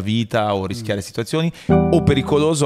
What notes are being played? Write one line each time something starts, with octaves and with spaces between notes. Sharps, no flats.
E2 G3 F#5 D6